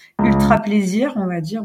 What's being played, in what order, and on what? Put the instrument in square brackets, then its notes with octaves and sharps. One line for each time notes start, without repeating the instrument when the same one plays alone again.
[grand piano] C#2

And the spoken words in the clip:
ultra plaisir, on va dire.